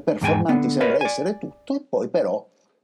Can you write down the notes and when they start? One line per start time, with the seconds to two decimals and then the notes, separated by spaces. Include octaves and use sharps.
0.21 E2 G#2 G5 G#5
0.48 D3 B3
0.81 A#4 B4 C#5 D#5 F5
1.01 D5 G#5